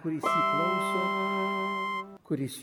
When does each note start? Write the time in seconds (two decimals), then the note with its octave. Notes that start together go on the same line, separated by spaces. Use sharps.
0.23 G3 E5 C6 D6